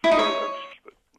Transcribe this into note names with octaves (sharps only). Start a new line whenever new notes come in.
E4
D#4
C#5